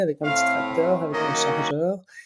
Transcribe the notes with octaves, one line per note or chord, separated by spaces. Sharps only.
A2 A3 C4 F5
D#3 F#3 A#3 C#4 D#5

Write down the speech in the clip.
avec un petit tracteur, avec un chargeur.